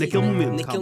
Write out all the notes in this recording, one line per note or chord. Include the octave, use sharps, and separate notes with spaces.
B2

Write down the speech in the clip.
Naquele Na- momento, Naquele calma.